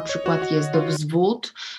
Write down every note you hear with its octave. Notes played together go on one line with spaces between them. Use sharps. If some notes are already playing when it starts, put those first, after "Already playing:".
Already playing: D#5
C#5
F#4
F#4
F4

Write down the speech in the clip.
przykład jest wzwód,